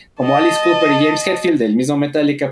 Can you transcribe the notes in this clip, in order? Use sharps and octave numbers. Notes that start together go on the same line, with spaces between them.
D#5 A5